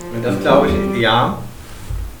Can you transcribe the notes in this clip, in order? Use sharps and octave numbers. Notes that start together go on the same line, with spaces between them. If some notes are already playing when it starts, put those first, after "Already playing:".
Already playing: F3
G2 G3
E2
F2